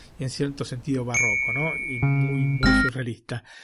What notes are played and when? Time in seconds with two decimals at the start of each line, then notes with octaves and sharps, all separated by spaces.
1.14 C#7 D7
2.03 C#3
2.63 G1 G#3 C4 F6 A#6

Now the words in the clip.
y en cierto sentido barroco, ¿no? Y muy, muy surrealista.